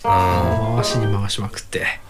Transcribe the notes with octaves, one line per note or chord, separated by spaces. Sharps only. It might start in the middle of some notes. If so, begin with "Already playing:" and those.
A#3
F4
C5
E4
F4
G#3
G4
G5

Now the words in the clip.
うん回しに回しまくって。